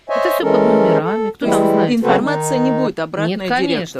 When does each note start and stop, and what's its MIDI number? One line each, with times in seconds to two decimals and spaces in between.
0.09 0.38 72
0.09 0.38 73
0.09 0.38 75
0.09 0.38 76
0.09 0.38 80
0.42 0.98 52
0.42 0.98 56
0.42 0.98 61
0.42 0.98 69
0.42 0.98 70
1.03 1.29 69
1.43 1.84 52
1.43 1.84 55
1.43 1.84 56
1.43 1.84 64
2.03 2.17 49
2.03 2.17 60
2.03 2.17 66
2.03 2.17 69
2.03 2.17 71
2.03 2.17 72
2.23 2.86 51
2.23 2.86 63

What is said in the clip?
Это все под номерами. Кто То там знает? Информация не будет обратная Нет, конечно.